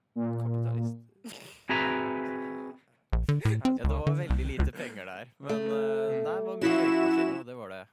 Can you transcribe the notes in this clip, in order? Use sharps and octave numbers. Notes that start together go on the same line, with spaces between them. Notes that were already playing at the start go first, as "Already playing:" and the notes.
A#2
C4 F#4 G#4 B4 E5 A#5
A#1
D3
A2
C4
C#2
D3
C2
C#2
A3
F3 C#4 E4 F#4 E7